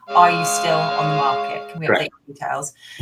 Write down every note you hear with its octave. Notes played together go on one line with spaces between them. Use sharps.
G#3 C#5 F5